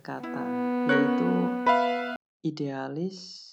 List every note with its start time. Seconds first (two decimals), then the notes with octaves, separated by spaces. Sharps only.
0.23 B3 E4
0.89 C#4 A#4 C#5 F#6
1.66 B4 E5 F5 B5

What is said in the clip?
kata, yaitu idealis,